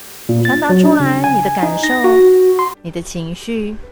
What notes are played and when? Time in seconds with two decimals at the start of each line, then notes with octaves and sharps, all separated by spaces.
0.29 A#2
0.45 A6
0.69 F#3
0.84 D4
1.00 C#3
1.24 G#5
1.63 D#4
1.83 A#6
2.04 F#4
2.59 C6